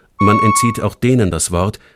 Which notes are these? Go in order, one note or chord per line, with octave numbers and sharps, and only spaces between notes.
C#6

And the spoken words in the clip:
man entzieht auch denen das Wort,